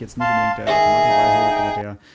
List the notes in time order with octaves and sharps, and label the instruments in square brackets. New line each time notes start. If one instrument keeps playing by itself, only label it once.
[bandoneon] F5 A5 C6
[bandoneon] D#3 [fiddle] G#4 [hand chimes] E5
[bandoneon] F3 D#4
D#4 G5